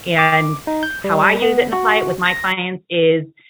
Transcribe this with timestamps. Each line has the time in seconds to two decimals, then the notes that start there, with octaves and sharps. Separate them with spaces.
0.19 D6
0.67 D#4
0.83 G6
1.04 G3
1.42 B3
1.73 F#4
2.26 A#6